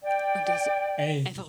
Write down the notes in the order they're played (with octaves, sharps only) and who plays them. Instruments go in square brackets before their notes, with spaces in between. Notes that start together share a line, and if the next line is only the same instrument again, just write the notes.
[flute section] D5 G5